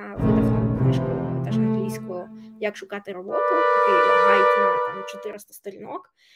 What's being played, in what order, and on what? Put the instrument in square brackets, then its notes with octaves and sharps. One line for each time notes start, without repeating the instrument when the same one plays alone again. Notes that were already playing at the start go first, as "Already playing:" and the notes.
[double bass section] F1 A#1 D#3 G#3 A3 C#4
C3 E3 F3
A3
[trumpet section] A#4 B4 D5